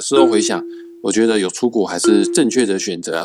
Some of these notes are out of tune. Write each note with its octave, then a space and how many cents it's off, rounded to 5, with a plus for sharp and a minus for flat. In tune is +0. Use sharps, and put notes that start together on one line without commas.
F4 -45
F4 -25